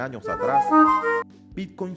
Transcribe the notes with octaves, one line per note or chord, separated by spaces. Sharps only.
A4
B4
G#5
D#4
C6
A#4